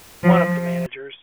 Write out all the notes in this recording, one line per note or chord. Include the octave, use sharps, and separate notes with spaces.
F3